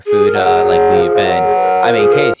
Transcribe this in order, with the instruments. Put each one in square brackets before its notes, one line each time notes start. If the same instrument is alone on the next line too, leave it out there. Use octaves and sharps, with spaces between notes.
[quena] G#4
A#4
[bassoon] F#3
[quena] G#4
[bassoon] F#3
F3
F3
[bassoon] F#3 [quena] A#4
[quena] G#4
B4
A#4
[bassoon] F3 [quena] A#4
[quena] G#4
A#4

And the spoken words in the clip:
Fuda. Uh, like we've been, I mean, Case,